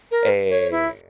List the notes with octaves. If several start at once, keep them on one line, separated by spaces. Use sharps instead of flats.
A#4
C#5
E4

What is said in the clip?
ε,